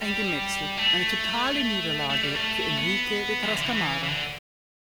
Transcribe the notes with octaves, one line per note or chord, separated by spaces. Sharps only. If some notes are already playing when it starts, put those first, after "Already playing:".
Already playing: G3
A3
A3
G3
A3
B3
F3
E3
D3
E3
E3
D3